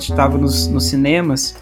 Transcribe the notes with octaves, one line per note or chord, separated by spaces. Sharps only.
E2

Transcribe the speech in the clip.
estava nos, nos cinemas,